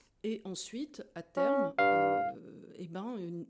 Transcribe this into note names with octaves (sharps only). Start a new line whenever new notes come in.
C#4
G2 F5